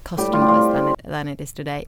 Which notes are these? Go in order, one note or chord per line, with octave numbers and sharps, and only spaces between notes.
A2 G3 G4
F4
G4
C3 G3 F4